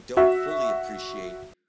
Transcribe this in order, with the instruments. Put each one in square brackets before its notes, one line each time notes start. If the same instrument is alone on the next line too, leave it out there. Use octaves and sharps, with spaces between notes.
[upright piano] F#4 E5